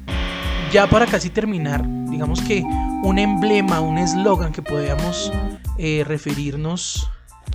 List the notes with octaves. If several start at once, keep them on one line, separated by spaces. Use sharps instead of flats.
F3 C#4
C3 B3
C4 D#4 G5
F4 D#5
G#2 G3 D#4